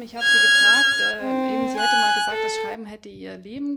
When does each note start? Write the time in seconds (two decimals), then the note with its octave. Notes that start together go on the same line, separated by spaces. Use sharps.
0.22 F6 G#6
1.21 C4
1.76 G#5 F#6
2.31 A4